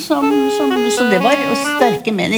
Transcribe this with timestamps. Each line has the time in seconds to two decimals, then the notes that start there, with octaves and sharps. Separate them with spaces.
0.23 A4
0.30 G#4
0.70 F#4
0.76 G#4
0.97 B3
1.20 C#4
1.64 D4
1.80 G#4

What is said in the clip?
Som, som, så det var sterke menn.